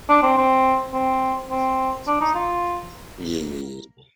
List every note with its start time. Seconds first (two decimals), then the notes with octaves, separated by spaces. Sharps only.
0.09 D4
0.23 C4
0.37 C4
0.94 C4
1.51 C4
2.07 D4
2.21 D#4
2.35 F4